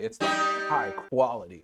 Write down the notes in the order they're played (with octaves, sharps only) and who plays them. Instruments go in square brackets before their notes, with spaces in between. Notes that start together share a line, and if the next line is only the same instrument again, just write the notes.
[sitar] G3 D#4 G4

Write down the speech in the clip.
It's like high quality.